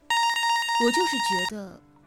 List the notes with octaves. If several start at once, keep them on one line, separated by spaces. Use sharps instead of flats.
A#5
A#5